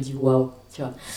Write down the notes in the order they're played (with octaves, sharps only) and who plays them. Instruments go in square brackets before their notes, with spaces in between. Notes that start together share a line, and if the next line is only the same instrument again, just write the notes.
[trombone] C3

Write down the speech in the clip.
dis waouh, tu vois.